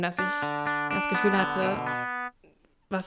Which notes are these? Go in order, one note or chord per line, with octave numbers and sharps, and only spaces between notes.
D4
D3
D4
D4
B3
D3
B2
B3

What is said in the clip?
dass ich das Gefühl hatte, was